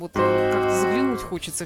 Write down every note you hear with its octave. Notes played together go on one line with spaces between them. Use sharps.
G#2 C4 F#4 C5 D#5